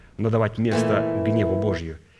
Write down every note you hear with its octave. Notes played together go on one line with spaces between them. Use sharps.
A#2 E3 A3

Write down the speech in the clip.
но давать место гневу Божью.